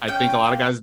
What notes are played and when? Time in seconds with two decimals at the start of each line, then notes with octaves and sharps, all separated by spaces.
0.08 C#4 G5
0.27 F4
0.44 A#3